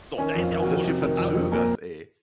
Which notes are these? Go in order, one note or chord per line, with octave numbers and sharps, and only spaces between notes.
D#3 C#4
F2
F4
D#3
F#4
F2
C3
D#3
F2
F2
A#2 A#4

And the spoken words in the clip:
So, da ist ja Dass auch du das hier verzögerst, ey.